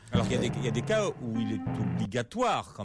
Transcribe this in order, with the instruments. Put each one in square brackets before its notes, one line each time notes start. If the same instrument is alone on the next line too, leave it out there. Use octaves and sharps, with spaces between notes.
[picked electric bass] G#2 E3 F#3 G3
C#3 E3
C4
B2 F3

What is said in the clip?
Alors il y, a des, il y a des cas où il est obligatoire quand